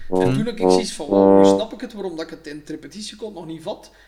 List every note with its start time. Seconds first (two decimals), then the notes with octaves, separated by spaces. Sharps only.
0.11 F#2
0.61 F#2
1.10 G2